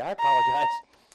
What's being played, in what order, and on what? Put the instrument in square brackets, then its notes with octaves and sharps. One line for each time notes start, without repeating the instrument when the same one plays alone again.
[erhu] A#5